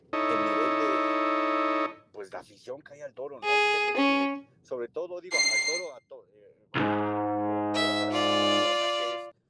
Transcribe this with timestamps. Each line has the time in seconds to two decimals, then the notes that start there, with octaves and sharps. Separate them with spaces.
0.13 D#4 E4 A4 C#5 D#5
3.44 G#4
3.97 C#4
5.32 C7
6.75 B1 G#2
7.74 E5
8.11 F4 D5